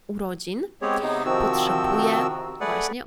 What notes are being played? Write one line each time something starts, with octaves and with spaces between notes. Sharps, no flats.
G#3 B3 C4 G4 G#4 C#5
C3 B3 D#4
C3 D#3 F3 C4 F#4 E6
A3 G#4 B4 D5 F#5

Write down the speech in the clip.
urodzin, potrzebuje właśnie